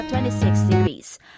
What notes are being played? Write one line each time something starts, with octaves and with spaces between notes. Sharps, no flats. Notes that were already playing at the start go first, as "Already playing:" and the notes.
Already playing: D#4
G#2
G#2
F#3 F#4